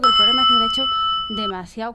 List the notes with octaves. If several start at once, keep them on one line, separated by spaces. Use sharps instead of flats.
E6